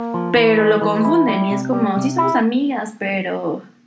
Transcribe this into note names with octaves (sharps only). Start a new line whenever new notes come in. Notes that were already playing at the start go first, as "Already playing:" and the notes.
Already playing: A#3
F3
E3
G#3
E3
E4
G3
C3
G3
C3
E4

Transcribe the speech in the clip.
pero lo confunden y es como, sí somos amigas, pero...